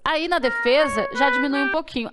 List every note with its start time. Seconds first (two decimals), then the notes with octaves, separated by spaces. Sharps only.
0.43 A#4
0.79 C#5
1.15 B4
1.51 G4